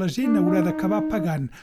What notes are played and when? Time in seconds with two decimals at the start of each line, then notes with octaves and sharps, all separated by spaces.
0.23 D4
0.45 D#4